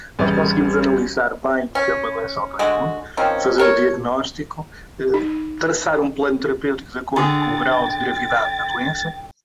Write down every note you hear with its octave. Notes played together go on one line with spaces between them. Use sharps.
A1 G3 G#4 D5 G#5
C#4
D3 G#3 F#4
D#3 F3 C4 C#4
A4 A#4 C#5
D#4
D3 G#4 G5 A6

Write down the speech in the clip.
Nós conseguimos analisar bem o que é uma doença autoimune, fazer o diagnóstico, eh, traçar um plano terapêutico de acordo com o grau de gravidade da doença